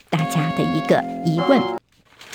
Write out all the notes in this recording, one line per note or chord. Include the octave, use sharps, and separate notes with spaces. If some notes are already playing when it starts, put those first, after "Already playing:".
F1 C#5 F5
A#2 F#3 C6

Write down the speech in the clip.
大家的一个疑问。